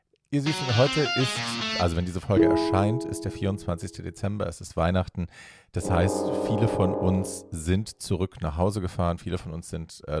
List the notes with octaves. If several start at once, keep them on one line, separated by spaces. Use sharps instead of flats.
F#3
D3
C4
F5
G#3
A#2
A3
E4 G#4
F#2 G3 D4 D#4 G#4 C5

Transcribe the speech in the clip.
Ihr Süßen, heute ist, also wenn diese Folge erscheint, ist der 24. Dezember, es ist Weihnachten. Das heißt, viele von uns sind zurück nach Hause gefahren, viele von uns sind äh,